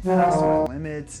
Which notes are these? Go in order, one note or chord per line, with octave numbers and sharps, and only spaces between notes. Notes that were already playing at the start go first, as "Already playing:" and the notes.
F#3
F3
D#3